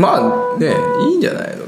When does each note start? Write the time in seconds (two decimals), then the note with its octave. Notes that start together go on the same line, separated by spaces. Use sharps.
0.16 B4
0.69 B4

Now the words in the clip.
まあねいいんじゃないの？